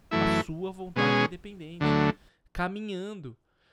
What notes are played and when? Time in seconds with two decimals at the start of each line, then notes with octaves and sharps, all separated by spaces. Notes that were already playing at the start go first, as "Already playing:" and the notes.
0.11 F#2 E3 A3 E4
0.96 B2 G#3 C#4 G#4
1.80 D2 D3 F#3 A3